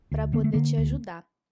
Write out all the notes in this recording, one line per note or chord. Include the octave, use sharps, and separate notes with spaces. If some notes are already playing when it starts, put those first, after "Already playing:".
D2
D3 A#3
A3
D3 A#3
D2